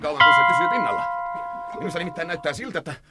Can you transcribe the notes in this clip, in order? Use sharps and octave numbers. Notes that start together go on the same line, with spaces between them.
F5 B5 C6